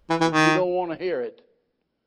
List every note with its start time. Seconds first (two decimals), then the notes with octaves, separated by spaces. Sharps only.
0.10 E3
0.21 E3
0.31 D#3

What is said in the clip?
but you don't want to hear it.